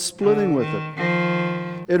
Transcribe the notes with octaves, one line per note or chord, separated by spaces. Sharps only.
D3
D#3
D#3 F3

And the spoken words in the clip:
splitting with it. It